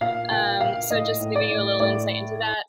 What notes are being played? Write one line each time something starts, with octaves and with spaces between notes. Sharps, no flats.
A#2 F5
A#2 G5
A#2 F5
A2 D#5
A2
D5
A2
A2 D5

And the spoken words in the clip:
Um, so just giving you a little insight into that.